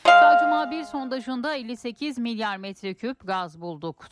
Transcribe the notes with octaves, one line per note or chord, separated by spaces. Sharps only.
G#3 F5